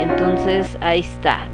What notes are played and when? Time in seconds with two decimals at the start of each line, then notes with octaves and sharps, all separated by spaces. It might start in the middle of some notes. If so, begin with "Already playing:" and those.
Already playing: D#4 F#4
0.09 C#4 F4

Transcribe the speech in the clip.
Entonces ahí está.